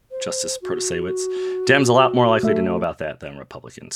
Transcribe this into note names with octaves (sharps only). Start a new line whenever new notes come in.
C5
F#4
A3 E5